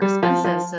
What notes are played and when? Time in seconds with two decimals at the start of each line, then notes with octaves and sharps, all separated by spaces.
0.02 G3
0.23 F3
0.44 F3